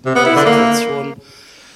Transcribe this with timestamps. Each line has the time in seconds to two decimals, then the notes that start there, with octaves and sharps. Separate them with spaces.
0.06 C3
0.16 B3
0.26 E4
0.36 D3
0.46 A#3